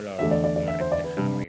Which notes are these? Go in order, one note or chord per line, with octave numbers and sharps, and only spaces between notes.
E2 D3 A3 E5
D5
D5
D5
E5
C5
D5
B4
C3 G3 D4